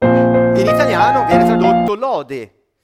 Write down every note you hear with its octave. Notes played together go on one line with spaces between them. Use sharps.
A#1 A#2 F3 C4 C5
C5
D#5
G#5
A#1 A#2 F3 F5
F5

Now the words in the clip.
in italiano viene tradotto lode.